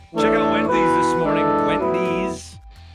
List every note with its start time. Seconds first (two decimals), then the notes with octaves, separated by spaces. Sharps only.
0.13 E3 A3 D4 A4 C#5
0.68 E3 B3 F#4 B4
1.23 E3 G#3 D4 A4
1.78 A2 F#3 B3 E4